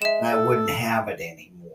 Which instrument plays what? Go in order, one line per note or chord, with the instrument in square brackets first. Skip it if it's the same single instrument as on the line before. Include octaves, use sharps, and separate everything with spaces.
[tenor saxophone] G#3 [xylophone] E5 E7
[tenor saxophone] A4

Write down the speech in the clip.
and I wouldn't have it anymore.